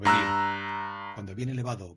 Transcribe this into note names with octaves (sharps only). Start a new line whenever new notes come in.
G2 A#5 E6 F#6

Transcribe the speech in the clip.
venir, cuando habían elevado